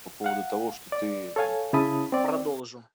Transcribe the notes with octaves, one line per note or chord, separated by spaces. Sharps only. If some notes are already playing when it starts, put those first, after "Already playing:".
F5 F#5
D5
A4 C#5 F5 G#5
C#3 C#4 E4 A5 B5 D#6
C4 D5